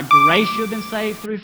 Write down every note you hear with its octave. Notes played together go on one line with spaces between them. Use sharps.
D6